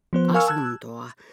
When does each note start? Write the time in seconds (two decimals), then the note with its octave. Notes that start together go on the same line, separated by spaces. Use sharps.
0.13 F3 B3 C5
0.34 A#4 F5 G#5 C#6 E6 F6
0.47 A5 E6 F#6 G#6